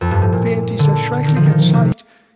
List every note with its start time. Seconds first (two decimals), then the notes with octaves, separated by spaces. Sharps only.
0.01 F2
0.11 G2
0.22 A2
0.32 A#2
0.79 D3
1.26 D#3
1.36 F3
1.46 D#3
1.73 C3